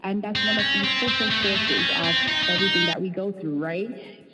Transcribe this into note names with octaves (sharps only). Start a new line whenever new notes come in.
C4
C#4
C4
C4
A3
G#3
A3
C4
C#4
C4
D#4
D#4
D#4